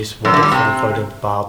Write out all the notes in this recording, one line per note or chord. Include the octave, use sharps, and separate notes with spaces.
F#2
D3
G3
C3